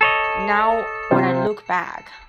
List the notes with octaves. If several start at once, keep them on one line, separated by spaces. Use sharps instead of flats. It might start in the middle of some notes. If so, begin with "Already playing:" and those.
A4 C#5 D#5
C3 F4 C5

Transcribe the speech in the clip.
now when I look back,